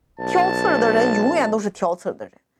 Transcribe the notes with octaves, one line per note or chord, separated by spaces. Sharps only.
B1 A5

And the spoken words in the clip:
挑刺儿的人永远都是挑刺儿的人。